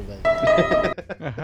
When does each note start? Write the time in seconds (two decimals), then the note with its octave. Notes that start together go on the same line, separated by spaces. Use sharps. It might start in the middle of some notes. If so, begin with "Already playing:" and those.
0.25 E5
0.47 D#5
0.71 D#5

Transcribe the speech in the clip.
velho.